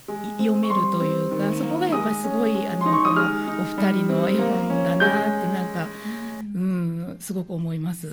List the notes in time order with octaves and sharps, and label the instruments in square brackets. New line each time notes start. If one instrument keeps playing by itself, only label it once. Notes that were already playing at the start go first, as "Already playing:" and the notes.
[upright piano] G#3
C4
C#6
G3 C6
C4
D#3
A#3
G#3 D#6
C#4
G#3
D#4 C6
C#6
D#6
G#3 F6
D#4
G3
C4
A#3
C#4
G#3 G6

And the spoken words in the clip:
読めるというか、そこがやっぱりすごい、あの、このお二人の絵本だなってなんか、うん、すごく思います。